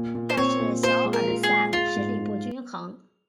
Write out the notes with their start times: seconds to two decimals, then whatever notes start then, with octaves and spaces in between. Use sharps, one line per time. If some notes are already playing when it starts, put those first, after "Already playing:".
Already playing: A#2
0.15 A#2
0.30 C5
0.37 C4 C#5
0.59 A#2
0.83 F4 C5
1.05 G#3
1.13 A#4
1.28 F4
1.43 G#4
1.50 G#3
1.73 G#3 F4
1.96 G#2
2.19 G#2